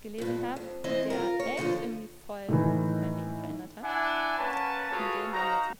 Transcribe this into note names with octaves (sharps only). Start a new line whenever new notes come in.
G2 A#2
F2
E3 C4 D#5
F4 A#4
C#5
A#2 D3 D#3 F3
A2 D#3 E3
D4 E4 F#5 G#5
A#3 C#4 B4 C#5 F#5 A5
F4 F#4 G#4 A4 B4 C#5
D#4 F#4 C5 F5 A#5